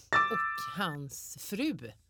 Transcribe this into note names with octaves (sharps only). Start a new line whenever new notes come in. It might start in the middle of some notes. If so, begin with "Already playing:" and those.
D6 E6 A6